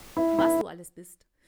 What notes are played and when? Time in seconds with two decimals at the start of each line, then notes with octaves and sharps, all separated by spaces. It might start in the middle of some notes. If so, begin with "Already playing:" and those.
0.17 E4
0.39 E4